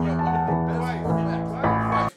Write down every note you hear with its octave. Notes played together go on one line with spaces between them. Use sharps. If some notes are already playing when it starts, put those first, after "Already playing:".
Already playing: E2 E3 B3
A5
F#5
A5
E2 E3 B3 A5
A1 A2 E3
A1 A2 E3 B5
C#6